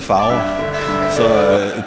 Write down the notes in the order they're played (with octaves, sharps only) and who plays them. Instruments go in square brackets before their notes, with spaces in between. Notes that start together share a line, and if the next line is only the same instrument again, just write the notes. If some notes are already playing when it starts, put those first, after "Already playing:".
[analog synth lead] D5
[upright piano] G2 [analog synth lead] E5
[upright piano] D3
[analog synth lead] E5
[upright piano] G2
[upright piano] A3 [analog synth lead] D5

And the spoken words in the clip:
farver. Så øh,